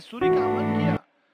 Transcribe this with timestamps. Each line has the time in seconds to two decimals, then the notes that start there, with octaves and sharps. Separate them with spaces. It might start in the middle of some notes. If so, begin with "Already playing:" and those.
0.21 G#2 E3 A3 D4 F#4